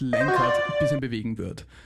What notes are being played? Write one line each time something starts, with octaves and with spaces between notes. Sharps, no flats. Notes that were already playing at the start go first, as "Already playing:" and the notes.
D#5
C5
F#4
F4
D5